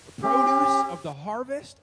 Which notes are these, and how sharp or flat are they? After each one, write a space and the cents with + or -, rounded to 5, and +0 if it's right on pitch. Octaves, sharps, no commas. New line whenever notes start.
C#4 -35 G4 +20